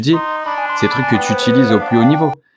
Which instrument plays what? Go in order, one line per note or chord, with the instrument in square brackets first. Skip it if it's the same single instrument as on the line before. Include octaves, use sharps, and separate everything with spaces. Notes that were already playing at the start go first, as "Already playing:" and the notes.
[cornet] D#4 [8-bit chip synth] C6
[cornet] D4 [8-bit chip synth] B5
[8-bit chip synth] G#5
C6
D6
B5
G#5
[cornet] B3 [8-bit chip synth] G5
[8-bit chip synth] C5
B4
C5
F5
[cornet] D4 [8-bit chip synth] F5
[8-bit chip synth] G5
F5
G5